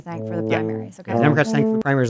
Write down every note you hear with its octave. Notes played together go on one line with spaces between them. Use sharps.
A2
A#2
A3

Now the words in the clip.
thank for the primaries. you Okay. the Democrats thank for the primaries